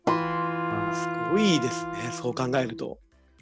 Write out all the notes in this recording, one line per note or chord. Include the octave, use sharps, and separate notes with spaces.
E3 F4 C6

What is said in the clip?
はい。すごいですね、そう考えると。